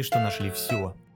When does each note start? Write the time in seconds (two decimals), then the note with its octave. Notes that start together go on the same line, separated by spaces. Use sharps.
0.12 A3 F5
0.40 F#3
0.69 E5